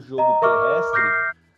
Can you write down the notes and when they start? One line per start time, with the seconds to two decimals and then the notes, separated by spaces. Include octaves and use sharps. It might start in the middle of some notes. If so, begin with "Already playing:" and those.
0.18 D#5 A#5
0.42 A#4 E5 C#6 D6 F6
0.93 D6 F6 G6 A#6 C7